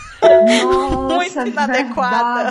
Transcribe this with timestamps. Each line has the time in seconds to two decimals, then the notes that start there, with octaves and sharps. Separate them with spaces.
0.24 F#4 E5
0.62 F#4